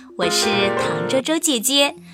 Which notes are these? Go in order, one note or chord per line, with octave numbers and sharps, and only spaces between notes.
G#3 F4 G#4
G4 A#4
A#2
A#4 D5
C5
D3 A#4 D5